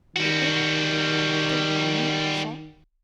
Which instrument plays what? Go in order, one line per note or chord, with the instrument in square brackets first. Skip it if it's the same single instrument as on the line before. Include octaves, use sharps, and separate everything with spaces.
[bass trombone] D#3 [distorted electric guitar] G3 F#4